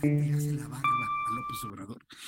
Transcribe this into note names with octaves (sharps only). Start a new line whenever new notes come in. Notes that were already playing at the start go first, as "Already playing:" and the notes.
D3
D6